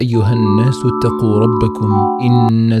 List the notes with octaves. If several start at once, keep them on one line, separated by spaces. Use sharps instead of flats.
A5
A3 D4 F#4 B5
D6
E6
D6
D6
A3 D4 F#4 C6
B5
G5
A3 D4 F#4 F#5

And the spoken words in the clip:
أيها الناس اتقوا ربكم إن